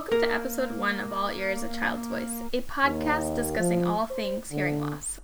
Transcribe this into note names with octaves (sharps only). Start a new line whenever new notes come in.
A#3 A#4
D#2
F3
C5
D3